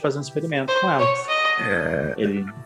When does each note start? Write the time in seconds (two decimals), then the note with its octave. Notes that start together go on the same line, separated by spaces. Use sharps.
0.68 C5
0.99 C#5
1.28 D#5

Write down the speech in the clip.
fazer um experimento com elas. Ele